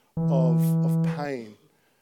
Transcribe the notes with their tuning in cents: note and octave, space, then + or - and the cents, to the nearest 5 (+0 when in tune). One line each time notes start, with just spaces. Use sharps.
E3 -15